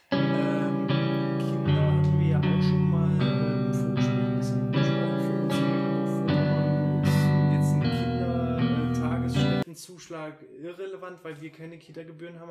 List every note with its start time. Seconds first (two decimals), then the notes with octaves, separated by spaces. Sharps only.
0.12 C#3 E3 G3 C#4
0.89 C#3 E3 G3 C#4
1.65 F#2 D3 F#3
2.43 F#2 D3 F#3
3.19 C#2 B2 G3
3.96 C#2 B2 G3
4.74 C#3 E3 G3 C#4
5.50 C#3 E3 G3 C#4
6.28 G2 D3 F#3 B3 D4
7.03 G2 D3 F#3 B3 D4
7.81 E2 B2 A#3
8.58 E2 B2 A#3
9.35 C#3 G3 B3